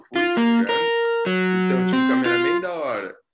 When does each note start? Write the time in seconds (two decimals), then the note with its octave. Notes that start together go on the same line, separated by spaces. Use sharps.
0.16 F4
0.37 A#3
0.69 A#4
1.26 F#3
1.93 C4
2.26 F4